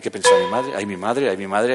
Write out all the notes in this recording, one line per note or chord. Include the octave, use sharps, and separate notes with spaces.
B4 B5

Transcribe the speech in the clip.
¿Qué piensa mi madre? ¿Hay mi madre? ¿Hay mi madre?